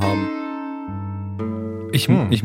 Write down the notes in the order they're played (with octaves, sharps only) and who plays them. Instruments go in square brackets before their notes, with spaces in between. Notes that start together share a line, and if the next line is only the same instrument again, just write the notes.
[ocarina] C#4 [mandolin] D#4 A4 C6
[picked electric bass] G2
[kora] A2 [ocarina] E4